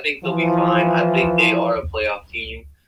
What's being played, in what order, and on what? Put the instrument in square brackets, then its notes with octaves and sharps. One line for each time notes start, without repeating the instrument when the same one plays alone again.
[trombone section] E3 F3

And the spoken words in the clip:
think they'll be fine. I think they are a playoff team.